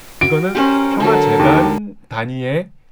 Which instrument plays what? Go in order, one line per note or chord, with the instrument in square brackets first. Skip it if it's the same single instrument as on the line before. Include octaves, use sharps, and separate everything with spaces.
[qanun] F#4 [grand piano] D7
[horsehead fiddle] C#4 [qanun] G4 A#4 C5
[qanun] D3 F#3 [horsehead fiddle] A4 A#4
[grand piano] D#2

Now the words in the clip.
이거는 평화 재단 단위의